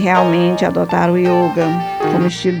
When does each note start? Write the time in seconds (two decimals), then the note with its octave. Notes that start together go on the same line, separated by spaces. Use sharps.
0.15 A#4 C5 C#5 D#5 G#5
0.89 A5
1.25 A4 G5
1.61 G4
2.00 D#3 F#4 G#4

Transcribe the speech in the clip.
realmente adotaram o yoga como estilo